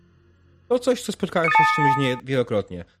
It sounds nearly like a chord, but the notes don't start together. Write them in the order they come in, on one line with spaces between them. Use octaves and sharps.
C#7 D#6 A6 A5